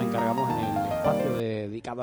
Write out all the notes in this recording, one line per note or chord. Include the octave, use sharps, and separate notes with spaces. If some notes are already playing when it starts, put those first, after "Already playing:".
Already playing: A#2 G3 A#3 D#6
A#5
A#5
F2 D#3 A#3 A5
G5
F5
D#5
C3 D#3 G3 A#3 D5
C5